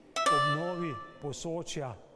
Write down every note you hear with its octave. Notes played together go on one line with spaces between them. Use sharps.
E5
D5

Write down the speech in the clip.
obnovi posočja